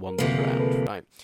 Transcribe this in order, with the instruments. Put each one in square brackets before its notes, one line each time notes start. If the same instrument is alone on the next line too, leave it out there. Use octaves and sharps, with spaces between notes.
[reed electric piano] A#4
[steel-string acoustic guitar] D2 C3 F3 A#3 [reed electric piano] A4 B4
[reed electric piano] G#4 A#4
A4 B4